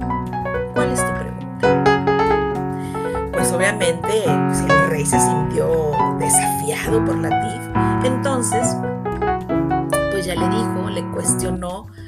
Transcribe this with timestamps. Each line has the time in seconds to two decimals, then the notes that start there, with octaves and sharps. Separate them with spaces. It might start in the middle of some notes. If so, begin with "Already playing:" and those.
Already playing: B2 F#3
0.10 B5
0.33 G#5
0.45 C#5
0.54 B4
0.76 B2 B4
0.79 F#3
0.98 C#5
1.63 C#3 F#3 B4
1.86 G#4
2.07 G#4
2.19 A4
2.30 G#4
2.51 C#3 F#3
2.94 A4
3.05 B4
3.15 A4
3.33 C#5
3.38 B2 F#3 B4
3.60 C#5
3.82 B4
4.04 A4
4.25 C#3 F#3
4.70 C#5
5.12 B2 F#3 A5
5.93 A5
5.99 C#3 F#3 B5
6.22 A5
6.34 F#5
6.43 G#5
6.87 A2 E3
7.31 F#5
7.75 A2 F#3
8.52 F#5
8.61 B2 F#3 E5
8.83 B4
9.05 G#4
9.22 G#4
9.27 F#4
9.49 C#3 E3 E4
9.71 F#4
9.93 D5
10.36 A2 F#3
11.24 B2 F#3